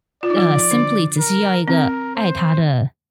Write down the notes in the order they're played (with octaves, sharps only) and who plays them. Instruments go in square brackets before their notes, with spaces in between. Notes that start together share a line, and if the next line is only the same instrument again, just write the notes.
[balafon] F4 [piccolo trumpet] D5
[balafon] D#4
F3 F4
D3 D4
[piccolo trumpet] A#4
[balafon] C4 [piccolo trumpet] A#4
[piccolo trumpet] C5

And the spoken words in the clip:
呃 simply 只是要一个爱他的。